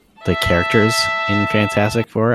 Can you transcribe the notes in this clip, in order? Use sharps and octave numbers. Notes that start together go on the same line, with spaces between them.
E5 A5